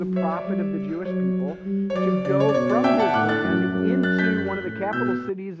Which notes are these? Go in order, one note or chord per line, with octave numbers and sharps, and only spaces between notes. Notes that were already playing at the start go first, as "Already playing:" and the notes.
Already playing: F#3
C#5 E5
D5
G3
F#3 C#5
G3
C#5
F#3 D5
C#3 D5
C#5
D5
B2 C#5
D5
E5 G5
F#5 A5
A2 D6 F#6
F#6 A6
F#2
F#2
F#6 A6
G6 B6
A2
B2 E6 G6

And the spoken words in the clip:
a prophet of the Jewish people, to go from his land into one of the capital cities